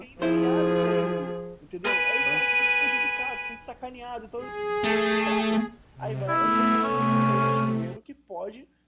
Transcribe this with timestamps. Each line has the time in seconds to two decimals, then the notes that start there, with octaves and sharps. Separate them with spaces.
0.22 F3 E4 G#4 C5
1.84 B4 G#5
4.42 G#4
4.84 A3
5.95 C3
6.28 A3 B3 E4 E5
6.83 C3 A3 C#4